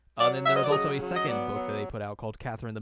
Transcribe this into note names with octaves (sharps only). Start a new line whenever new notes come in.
F#3 D5
F#3 E5
D#5
D5
C#3 D#5
F#3
D#5
B3 D5
F#3